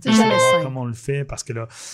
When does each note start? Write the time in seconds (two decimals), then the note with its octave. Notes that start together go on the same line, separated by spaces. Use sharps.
0.08 A3
0.20 A4
0.31 C5